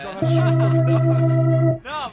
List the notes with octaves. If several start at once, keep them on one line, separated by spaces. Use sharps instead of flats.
C3 E4 E5